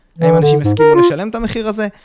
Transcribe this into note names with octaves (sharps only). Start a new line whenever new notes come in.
E3
D3
G#2
A#4
F4